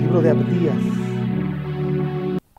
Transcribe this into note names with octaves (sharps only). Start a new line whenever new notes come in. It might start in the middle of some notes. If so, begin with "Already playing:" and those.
Already playing: B2 F#3 A3 F#4
F#4
D#2 D3 F#3
F#4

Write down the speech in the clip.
libro de Abdías